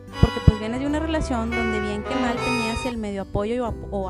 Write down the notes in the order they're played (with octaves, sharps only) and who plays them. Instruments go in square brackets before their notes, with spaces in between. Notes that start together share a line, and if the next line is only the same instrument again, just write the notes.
[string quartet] C#4 B4 B5
[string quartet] C3 [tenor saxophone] E4
[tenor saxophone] F#4
[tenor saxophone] G#3 [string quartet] B3 C4
[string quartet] C3 A#5 D#6 [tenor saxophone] A4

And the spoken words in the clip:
Porque pues vienes de una relación donde bien que mal tenías el medio apoyo o,